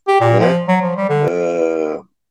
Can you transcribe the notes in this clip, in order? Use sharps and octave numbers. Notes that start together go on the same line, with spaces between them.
G4
A#2
F3
F#3
F3
G3
D3